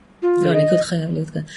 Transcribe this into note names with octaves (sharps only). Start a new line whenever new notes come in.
F4
D#5